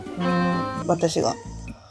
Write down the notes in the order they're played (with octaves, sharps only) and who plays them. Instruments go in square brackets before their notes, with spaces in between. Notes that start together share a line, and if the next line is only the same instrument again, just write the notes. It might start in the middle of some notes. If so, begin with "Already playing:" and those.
[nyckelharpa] C4